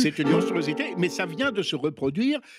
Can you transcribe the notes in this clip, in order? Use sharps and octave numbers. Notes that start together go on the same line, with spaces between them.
A#3 C#4 G4 A4 A#4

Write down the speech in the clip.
C'est une monstruosité, mais ça vient de se reproduire